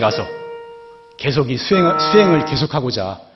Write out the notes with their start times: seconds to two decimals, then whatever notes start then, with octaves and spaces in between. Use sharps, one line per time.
0.11 A#4
1.73 D#3 E6